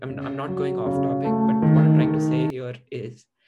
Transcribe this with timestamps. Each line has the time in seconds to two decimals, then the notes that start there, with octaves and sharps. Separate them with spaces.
0.09 C#3
0.48 F#3
0.86 C#3
1.24 A3
1.62 D#3
2.00 D#3